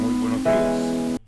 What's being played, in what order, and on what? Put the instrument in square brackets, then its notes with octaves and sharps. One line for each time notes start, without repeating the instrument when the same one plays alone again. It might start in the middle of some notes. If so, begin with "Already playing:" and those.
Already playing: [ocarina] B3 [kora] D#4
[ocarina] C4
[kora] E3 G#3 C#4 [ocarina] B3